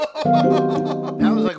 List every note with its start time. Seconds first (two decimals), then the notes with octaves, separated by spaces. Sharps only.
0.25 D#3 F#3 B3 A#4 C5 F5
0.43 C4 D#4 F#4 G4 C5
0.77 D#4
1.20 A3 A#3 D4